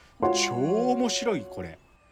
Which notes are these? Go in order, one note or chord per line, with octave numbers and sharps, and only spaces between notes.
F4 F#4 C#5 F#5 C6